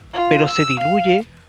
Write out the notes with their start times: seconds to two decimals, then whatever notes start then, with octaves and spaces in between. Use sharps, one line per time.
0.14 F4
0.48 E6
0.79 F5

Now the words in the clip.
pero se diluye